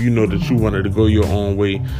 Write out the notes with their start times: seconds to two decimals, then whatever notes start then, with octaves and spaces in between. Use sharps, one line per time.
0.19 F#3
0.27 F3
0.35 D#3
0.42 C#3
0.50 C3
0.66 A#2
0.81 F#2
0.98 F2
1.13 F2
1.28 F#2
1.38 G#2
1.43 F#2
1.75 C3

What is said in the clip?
you know that you wanted to go your own way.